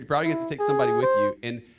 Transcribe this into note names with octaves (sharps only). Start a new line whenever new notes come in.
E4
G#4
C5